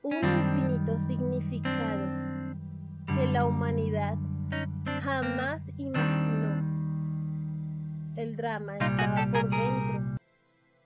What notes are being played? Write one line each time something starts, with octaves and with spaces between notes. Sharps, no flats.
C#4
F#2 D#3 G3 C4 D4
C4 D4
F#2 D3 G3
C#4 D#4
C4 D4
A#3 C4
D#2 D#3 G3 C4 D4
C2 A#2 G3 D#4 F4
F#4 G#4
G4 A4
G#4 A#4
G#4 A#4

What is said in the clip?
un infinito significado que la humanidad jamás imaginó. El drama estaba por dentro.